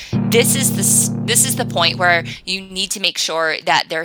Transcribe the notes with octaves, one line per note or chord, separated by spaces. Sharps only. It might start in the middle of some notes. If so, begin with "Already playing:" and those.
A#2 D3 G3 A#3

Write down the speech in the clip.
this is the this is the point where you need to make sure that their